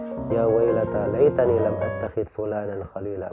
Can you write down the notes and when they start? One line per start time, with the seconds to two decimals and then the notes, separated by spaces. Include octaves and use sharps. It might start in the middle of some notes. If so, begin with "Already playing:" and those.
Already playing: A#3 D#5
0.11 C#5
0.17 C2
0.30 C5
0.43 A#2
0.49 C#5
0.62 C#5
0.68 F3 C5
0.87 A#4
0.93 F1
1.05 C5
1.18 F3
1.25 C5
1.44 G2
1.58 D#5
1.63 C#5
1.68 G2
1.81 C#5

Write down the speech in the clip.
ya wailata laitani lam attakhid fulanan khalila.